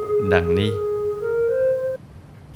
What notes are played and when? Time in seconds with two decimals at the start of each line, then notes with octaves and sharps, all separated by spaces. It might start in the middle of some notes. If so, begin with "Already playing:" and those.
Already playing: G#4
0.59 A#4
0.65 G#4
1.20 A#4
1.48 C5
1.75 C5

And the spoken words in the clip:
ดังนี้